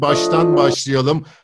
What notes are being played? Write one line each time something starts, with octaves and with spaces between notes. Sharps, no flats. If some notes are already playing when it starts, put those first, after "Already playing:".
F3 A3 D4 F4 D#5
F#3 A#3 D#4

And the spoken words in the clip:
Baştan başlayalım.